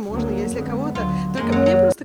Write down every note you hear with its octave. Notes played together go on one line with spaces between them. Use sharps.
D2 D3 F#3 A#3
F2 D3 G#3 B3
D2 D3 F#3 F4
F#2 D#3 G#3 A#3
F#3
F#3